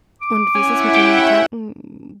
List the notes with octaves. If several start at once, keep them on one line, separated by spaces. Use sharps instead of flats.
D6
C#4 E4 E5 F#5
G4 G5